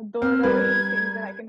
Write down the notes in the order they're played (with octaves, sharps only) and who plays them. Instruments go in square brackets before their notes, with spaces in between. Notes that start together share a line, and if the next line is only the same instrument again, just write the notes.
[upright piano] C4 [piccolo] F6
[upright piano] G3 A#4 B4 [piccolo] G#6